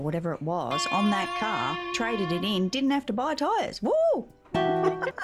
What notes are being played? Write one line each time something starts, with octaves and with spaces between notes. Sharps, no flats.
F4 C#6
E3 F#4 G4 E5 A5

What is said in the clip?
whatever it was on that car, traded it in, didn't have to buy tyres. Woo!